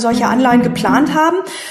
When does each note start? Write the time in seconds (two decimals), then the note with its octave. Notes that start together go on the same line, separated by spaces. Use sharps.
0.12 G#3 B3
0.31 A3
0.50 F3 B3
0.62 E3
0.76 G#3
0.88 F3 C4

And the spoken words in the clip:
solcher Anleihen geplant haben